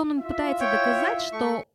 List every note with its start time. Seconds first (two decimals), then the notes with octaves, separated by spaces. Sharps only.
0.19 E4 F4 E5
0.61 C#5 G5
1.33 A3 C#6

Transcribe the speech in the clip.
он им пытается доказать, что